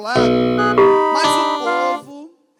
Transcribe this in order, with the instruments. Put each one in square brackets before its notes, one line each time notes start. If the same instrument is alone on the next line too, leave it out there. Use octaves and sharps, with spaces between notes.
[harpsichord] B1
[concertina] G#4 F#6
[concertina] D#4 B5 [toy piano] G4
[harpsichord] D4
[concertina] F4 F5